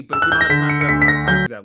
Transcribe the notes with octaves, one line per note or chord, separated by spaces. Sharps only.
E6
F#6
G6
A#6
D3 B6
C#7
C#7
D2 B6
B6
A#6
F#3 G6